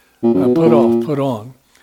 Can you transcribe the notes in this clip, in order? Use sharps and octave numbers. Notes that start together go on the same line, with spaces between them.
A#2
F#2
B2
E3
A#2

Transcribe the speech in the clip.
Uh, put off, put on,